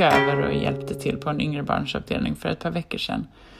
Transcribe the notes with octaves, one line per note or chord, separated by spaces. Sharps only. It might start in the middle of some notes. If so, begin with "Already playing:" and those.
C#3 C#4 G4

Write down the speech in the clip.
över och hjälpte till på en yngre barnsavdelning för ett par veckor sedan.